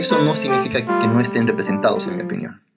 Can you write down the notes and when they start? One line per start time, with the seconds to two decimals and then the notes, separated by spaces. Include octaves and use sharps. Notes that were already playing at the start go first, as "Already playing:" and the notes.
Already playing: C4
0.10 A3 B4
0.49 G4
0.88 G3 F4
1.66 D4
1.96 G3
2.06 F3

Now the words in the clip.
eso no significa que no estén representados, en mi opinión.